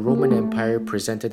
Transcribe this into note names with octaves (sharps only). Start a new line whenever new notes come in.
A#3
G4
A3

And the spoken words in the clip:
Roman Empire presented